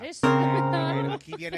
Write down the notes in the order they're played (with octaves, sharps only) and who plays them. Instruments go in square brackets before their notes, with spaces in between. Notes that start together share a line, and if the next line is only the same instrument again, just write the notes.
[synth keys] C#3 C4 A#4